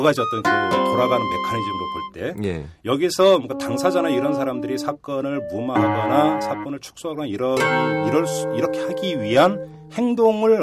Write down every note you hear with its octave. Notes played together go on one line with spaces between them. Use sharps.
D#6
F4 F#4 C6
G3 C4
C#4
D4
D5
G#2 C#5 G#5
D#3 A4 C5